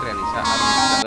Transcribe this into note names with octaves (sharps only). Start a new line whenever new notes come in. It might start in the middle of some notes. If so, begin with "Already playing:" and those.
Already playing: C6 D#6
A#5
C6
C#4 A#5 C#6
G#5 C6
G5 A#5